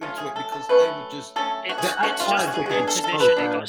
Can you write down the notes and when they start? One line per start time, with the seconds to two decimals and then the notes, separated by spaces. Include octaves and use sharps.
0.01 F#3 A3 C#4 F4
0.18 G#4
0.36 A4
0.52 A4
0.69 F#3 A3 C#4 B4
1.36 F#3 A3 C#4 A4
1.69 F#4
1.78 G#4
1.86 F#4
2.03 F#3 A3 C#4 F#4
2.20 F4
2.37 G#4
2.47 F#4
2.54 G#4
2.66 F#4
2.69 F#3 B3 D4 G#4
2.87 A4
3.04 A4
3.20 B4
3.37 F#3 B3 D4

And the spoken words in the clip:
into it because they were just It's, it's just they weird so position it got